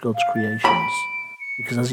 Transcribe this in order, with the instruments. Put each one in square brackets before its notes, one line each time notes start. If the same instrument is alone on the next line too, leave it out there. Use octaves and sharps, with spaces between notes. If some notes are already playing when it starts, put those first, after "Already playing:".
[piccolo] F5
A6
[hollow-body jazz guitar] B5 [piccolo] D7
[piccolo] C#7